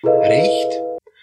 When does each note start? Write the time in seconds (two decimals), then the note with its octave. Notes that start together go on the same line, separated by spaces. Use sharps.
0.04 E4 G#4 A4 B4 D#5 F5